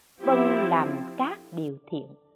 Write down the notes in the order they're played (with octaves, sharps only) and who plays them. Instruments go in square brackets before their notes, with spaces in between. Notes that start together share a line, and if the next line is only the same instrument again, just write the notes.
[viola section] F3 C4 E4 G4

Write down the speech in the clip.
vâng làm các điều thiện.